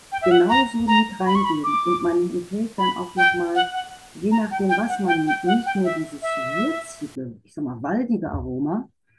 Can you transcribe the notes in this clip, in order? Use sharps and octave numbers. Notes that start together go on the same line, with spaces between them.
G5
E5
F#5
A#5
A#5
B5
C#6
B5
D6
B5
G5
F#5
F#5
A#5
G5
G5
F#5
G5
G5
F#5
G5
E5
E5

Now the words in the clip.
genauso mit reingeben. Und man enthält dann auch nochmal, je nachdem, was man nimmt, nicht nur dieses würzige, ich sag mal, waldige Aroma,